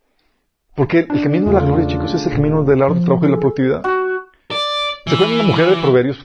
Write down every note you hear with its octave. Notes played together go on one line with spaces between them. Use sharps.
D4
E2 C#3 A3 F4
C#3 D4
D#1
F3
G#4 A4
F#4
D5
E3